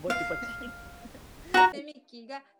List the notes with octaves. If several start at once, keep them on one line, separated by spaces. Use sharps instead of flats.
F5
F#4 A#5